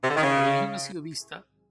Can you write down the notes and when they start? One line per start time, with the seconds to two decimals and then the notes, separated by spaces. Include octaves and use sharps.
0.04 C3
0.10 D3
0.16 D#3
0.23 C#3